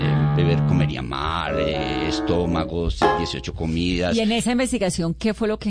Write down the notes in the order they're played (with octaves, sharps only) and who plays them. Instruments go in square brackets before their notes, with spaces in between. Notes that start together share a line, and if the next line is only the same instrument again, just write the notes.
[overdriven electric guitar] D2
[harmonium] F#2 G#3 E5 [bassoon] C#3
[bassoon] A2 [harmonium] D#4 F#5
[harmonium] G#2 D3 F#3
[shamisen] F4 G#4 C5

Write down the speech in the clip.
beber comer y amar estómagos 18 comidas Y en esa investigación, ¿qué fue lo que